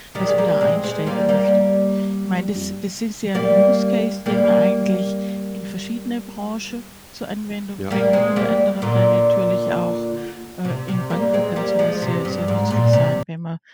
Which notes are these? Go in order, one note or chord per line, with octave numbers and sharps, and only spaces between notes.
D#3 G3
G#3
G3 A#3
G#3 C4
G#3 C4
G3 A#3
G3 A#3
G3 A#3
G3 A#3
G3 A#3
G#3 C4
G3 A#3
A#2 D3
C3
C3
G3 A#3
G#3 C4
G3 A#3
F3 G#3
C3
G2
G#2
A#2
C3